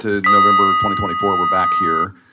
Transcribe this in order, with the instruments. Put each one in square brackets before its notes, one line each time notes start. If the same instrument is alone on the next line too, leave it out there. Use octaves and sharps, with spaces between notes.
[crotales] D#6 B6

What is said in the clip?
to November 2024, we're back here.